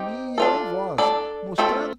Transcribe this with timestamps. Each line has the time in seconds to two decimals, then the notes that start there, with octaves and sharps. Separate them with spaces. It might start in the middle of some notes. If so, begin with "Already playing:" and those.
Already playing: C4 D#4 G4
0.38 D4 F4 A4
0.98 D4 A4 D5
1.58 A3 C4 F4 A4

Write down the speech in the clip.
mim e eu em vós, mostrando